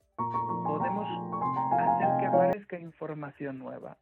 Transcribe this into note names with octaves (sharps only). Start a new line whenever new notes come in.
A#2 A#5 C#6
A#5 C#6
F3 A#5 C#6
G#5 C6
A#2 G5 A#5
F3
C#6
C3 G#5 C6
G5 A#5
F3 F5 G#5
A#5
F5 G#5
C3 D#5 G5
F3 C#5 F5